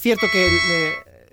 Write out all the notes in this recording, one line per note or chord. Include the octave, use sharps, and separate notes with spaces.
E5 C#6